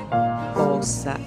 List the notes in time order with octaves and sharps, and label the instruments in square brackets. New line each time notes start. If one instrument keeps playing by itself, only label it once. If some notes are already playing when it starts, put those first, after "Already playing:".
[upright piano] A#2 F5
G3 A#3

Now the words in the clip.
possa